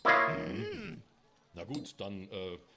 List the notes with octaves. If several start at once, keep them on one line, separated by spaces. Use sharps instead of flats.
A#3 E4 F4 C#5 D#5 F5